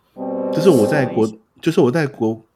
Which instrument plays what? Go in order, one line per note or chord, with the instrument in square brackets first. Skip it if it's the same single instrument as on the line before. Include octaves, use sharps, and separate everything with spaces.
[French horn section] B2 G3 C4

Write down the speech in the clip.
就是我在国就是我在国。